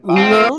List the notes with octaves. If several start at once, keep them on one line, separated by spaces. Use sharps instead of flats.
C4 F4
A#3